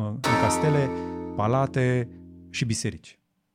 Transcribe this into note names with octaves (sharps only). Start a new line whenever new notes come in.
F2 D#4 G4 A4 C#5 G5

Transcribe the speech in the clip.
în castele, palate și biserici.